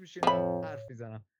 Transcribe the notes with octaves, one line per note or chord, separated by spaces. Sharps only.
F2 A2 F3 C#5 B5